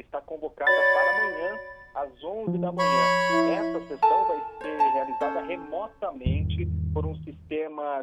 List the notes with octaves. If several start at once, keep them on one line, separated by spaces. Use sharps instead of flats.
F#4 C#5 D5 B5 A6
F3
C#5 B5 C#6
E4
A4 A#4 G#5 A5
C5 C#5
A5 A#5
C#4 A4 C5
E2 G#2 D#3 G3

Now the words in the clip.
está convocada para amanhã, às 11 da manhã. Essa sessão vai ser realizada remotamente por um sistema